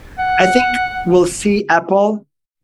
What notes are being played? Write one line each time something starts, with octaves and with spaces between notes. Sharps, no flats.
F#5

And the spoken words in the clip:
I think we'll see Apple